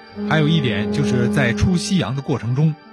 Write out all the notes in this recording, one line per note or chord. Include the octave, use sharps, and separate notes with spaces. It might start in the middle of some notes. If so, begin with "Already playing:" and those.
F#2 G#3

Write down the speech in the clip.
还有一点，就是在出西洋的过程中，